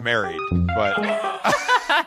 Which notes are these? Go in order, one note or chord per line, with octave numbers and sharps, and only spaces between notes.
G4
D#6
F2
F5
F5
G#3
E5
G4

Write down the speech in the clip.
married, but